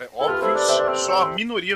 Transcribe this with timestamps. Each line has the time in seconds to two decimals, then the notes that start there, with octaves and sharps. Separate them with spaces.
0.20 E4 A4
0.29 F4 G4 B4
0.42 E4 A4 C5
0.55 D4 B4 D5
0.68 C4 C5 E5
0.78 D4
0.88 C4
1.09 C4